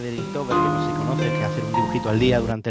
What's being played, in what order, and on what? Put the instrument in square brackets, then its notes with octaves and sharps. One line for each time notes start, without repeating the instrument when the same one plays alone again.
[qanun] G3
[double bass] E2 D#3 [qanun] D4 [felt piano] F4 C6 D#6
[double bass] D#3
[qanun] C5 D5
[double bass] F1 F3 [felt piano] A#5
[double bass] A#1 G2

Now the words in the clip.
de Linktober, que no sé si conoces, que es hacer un dibujito al día durante